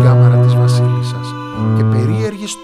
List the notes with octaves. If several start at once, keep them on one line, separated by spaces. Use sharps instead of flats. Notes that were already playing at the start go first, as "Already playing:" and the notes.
Already playing: B2
A2